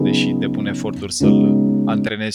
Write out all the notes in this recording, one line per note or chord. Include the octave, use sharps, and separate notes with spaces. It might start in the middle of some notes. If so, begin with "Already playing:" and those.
Already playing: C#3 F#3 B3 D#4 G#4
C#3 G#3 B3 D#4 F#4